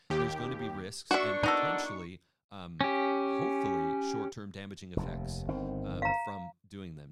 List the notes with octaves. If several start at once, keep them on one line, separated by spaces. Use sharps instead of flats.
D#2 G4
A#2 D4 F#4 E5 C#6
B3 D#4 F#4 A4
C#4 G4
F1 D#2
G1 D#3 C4
F5 A#5